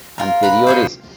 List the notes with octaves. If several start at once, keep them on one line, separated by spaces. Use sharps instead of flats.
F4 A#4
B4 A#5 B5
B2 G#4 C5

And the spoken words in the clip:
anteriores.